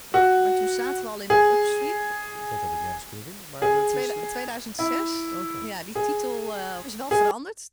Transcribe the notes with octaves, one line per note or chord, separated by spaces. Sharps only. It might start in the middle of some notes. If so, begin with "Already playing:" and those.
F#4
G#4
G#4
E4
G#4
G#4